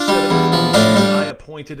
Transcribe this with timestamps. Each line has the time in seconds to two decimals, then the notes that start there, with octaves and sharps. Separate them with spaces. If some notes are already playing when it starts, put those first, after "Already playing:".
Already playing: D4 F4
0.08 G3
0.30 E2
0.52 F3
0.73 A2 D4 F4
0.95 G3